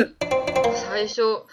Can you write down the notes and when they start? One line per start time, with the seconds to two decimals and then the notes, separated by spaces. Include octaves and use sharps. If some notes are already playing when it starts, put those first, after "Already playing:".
0.22 D4
0.31 C4
0.48 D4
0.56 C4
0.64 A#3